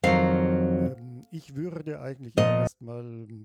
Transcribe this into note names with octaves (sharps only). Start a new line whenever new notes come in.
F2 D#3 F#3 F5
A#2 F3 D#5